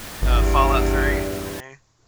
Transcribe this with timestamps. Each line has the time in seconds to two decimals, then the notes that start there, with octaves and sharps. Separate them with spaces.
0.22 G#1 E2 G2